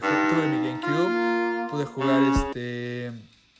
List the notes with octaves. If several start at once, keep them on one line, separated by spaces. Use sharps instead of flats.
G2 D#4
F4
A#3
C#3 C#4